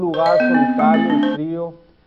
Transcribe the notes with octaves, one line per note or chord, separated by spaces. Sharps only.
C5
D#5
B3
C4
A3
C4
D4
C5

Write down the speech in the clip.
lugar solitario y frío